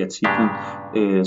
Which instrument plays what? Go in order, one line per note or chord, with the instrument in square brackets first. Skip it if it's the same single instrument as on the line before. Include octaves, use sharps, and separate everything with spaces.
[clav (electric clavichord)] G2 A#2 C#3 G#3 D4 G4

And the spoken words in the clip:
artiklen, øh,